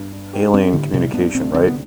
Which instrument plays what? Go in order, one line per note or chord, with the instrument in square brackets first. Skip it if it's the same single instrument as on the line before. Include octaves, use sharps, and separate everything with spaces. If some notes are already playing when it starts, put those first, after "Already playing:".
Already playing: [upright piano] G2
D4
G4
[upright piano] G3 [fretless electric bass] C4
[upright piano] A2 [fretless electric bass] D3
[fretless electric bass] C3 [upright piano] G3
[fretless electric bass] B3 [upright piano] D4
[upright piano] C3 [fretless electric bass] C4
[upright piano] D2 [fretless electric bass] C4
[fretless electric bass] B3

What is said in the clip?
alien communication, right?